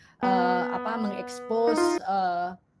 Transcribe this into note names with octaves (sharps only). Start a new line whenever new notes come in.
B3
D#4
F4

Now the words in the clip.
uh, apa mengekspos uh,